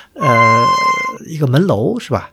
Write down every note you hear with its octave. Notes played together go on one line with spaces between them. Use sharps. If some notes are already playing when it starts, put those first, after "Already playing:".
C6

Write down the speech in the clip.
呃一个门楼是吧？